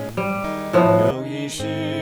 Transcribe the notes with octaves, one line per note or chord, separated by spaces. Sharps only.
G3
A2 F3 B3